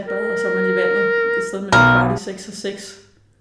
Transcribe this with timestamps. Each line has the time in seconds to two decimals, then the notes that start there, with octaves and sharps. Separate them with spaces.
0.07 A#4
1.72 B1 B3 A#4